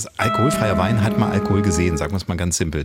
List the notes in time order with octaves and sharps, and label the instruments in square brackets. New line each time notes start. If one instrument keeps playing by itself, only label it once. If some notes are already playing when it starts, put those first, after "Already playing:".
[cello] G#3 [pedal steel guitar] E5
[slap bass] D2 G3
[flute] G#4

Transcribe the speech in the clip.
alkoholfreier Wein hat mal Alkohol gesehen, sagen wir es mal ganz simpel.